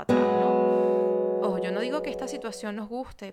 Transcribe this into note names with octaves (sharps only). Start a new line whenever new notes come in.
F#3 G#3 B3